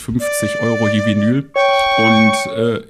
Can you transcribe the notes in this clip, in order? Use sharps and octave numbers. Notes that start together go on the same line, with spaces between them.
D5
C#5 G5 C#6